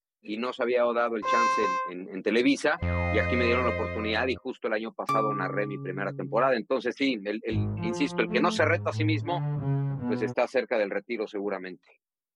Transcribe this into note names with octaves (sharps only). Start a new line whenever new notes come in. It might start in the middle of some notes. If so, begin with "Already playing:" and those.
C5
F2 C5 D#5
C#3 C#4 D6
G#1
F3
A3
G#2
A2
D3
C#3
B2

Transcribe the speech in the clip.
y no se había dado el chance en, en, Televisa y aquí me dieron la oportunidad y justo el año pasado narré mi primera temporada. Entonces sí, el, el, insisto, el que no se reta a sí mismo, pues está cerca del retiro seguramente.